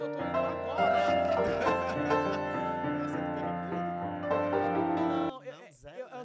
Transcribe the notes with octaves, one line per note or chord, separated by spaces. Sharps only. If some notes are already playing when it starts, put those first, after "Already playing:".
Already playing: D3 A#4 D5
F2
C5 E5
F2
G3 F5
E5
D5 F5
F2 D5 F5
E5
G3 A#4 D5
F2 A4 C5
D3
A4 C5
G3
F2
D3
F2
F3
F3
G2
D5
G2 A4 C5
G4 A#4
F3
E4 G4
F3
E4